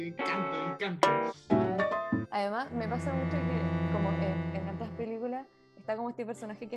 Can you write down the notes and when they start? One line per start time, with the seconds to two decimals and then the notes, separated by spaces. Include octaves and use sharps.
0.19 C#4 F#4 A4
1.03 E3 G3 A#3
1.50 A2 C3 A3 F#4 E5 G#5
1.64 F#3 F#5
1.78 D5 D#5 C#6 A6
1.91 E5 C6 D#6
2.12 A2
2.68 F2 E3